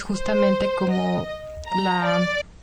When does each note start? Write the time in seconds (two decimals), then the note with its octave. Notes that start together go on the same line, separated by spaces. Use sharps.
0.13 C5
0.91 D#5
1.67 A#5
2.06 D5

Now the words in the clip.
justamente como la